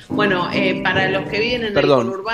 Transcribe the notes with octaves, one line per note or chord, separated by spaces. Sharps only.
E2 C3 D#3 G3
E2 C3 D#3 G3
E1 D#2 D3